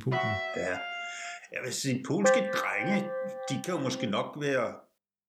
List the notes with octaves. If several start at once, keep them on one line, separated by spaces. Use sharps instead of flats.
F#4 E5 B5
F5
C5 G5 D6 G6 A6 B6